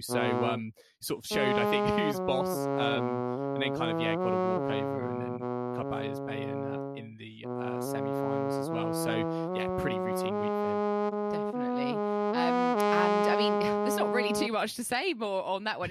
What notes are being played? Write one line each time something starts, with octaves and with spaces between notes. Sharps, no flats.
B2
G#3
F#3
C#3
B2
C#3
E3
F#3
C#3
B2
B2
C#3
B2
C#3
E3
F#3
G#3
G#3
B3
G#3
B3
G#3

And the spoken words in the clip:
So, um, sort of showed, I think, who's boss. Um, and then kind of, yeah, got a walkover and then Carballes Baena uh, in the uh, semi-finals as well. So yeah, pretty routine week for him. Definitely. Um, and I mean, there's not really too much to say more on that one.